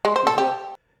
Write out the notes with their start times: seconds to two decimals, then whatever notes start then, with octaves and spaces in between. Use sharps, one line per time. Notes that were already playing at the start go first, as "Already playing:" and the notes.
0.05 G#3
0.16 C5
0.27 A4
0.38 G4